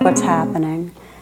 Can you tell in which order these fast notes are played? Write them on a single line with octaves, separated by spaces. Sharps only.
C4 C#4 B2 G#3